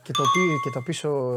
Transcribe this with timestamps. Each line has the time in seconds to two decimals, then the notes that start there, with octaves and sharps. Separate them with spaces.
0.15 D6
0.25 C#6
0.35 C7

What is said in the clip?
Και το, πει, και το πίσω.